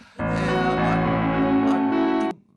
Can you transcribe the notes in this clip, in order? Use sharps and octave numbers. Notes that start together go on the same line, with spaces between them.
A1 B3
F#4
A1 C#4
A2
F#4
A3
E4 F#4